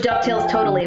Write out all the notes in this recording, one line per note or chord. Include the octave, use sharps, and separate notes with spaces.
G5
F3
G5
G#5
G5
D3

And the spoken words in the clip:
dovetails totally